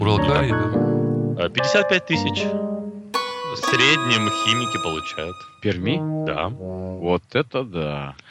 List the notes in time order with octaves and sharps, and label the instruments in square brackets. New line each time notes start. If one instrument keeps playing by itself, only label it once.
[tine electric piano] D2 D4 C#5 A#5
A#2 D#4 A4 C#6 F#6 G#6
A#2 D3 G3 A#3 B3
C5 D5 G#5
G2 A#3 A#5
G3 G#3
[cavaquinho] B4 C#6
[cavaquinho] E4 C#5 [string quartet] D#6
[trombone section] D#3
F#2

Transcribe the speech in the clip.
Уралкалий, да. так. А, 55 тысяч. В среднем химики получают. В Перми? Да. Вот это да.